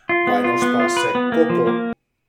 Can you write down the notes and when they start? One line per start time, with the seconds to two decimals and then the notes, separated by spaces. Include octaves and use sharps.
0.09 F4
0.27 B3
0.44 F4
0.62 B3
0.80 F4
0.97 B4
1.15 B3
1.32 A#3
1.50 F3
1.67 A#3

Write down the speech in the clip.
vai nostaa se koko